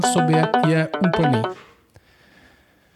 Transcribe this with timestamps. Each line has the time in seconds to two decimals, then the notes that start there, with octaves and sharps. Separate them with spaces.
0.03 B3
0.18 B3
0.33 B3
0.43 A3
0.54 B3
0.63 E3
0.94 D3
1.04 E3
1.13 A3
1.23 B3
1.33 A3
1.44 F#3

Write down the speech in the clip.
v sobě je úplný.